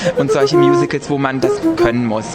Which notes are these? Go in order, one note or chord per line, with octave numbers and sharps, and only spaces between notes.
C5
B4
A4
G#4
F4
F4
G#4
E4
F4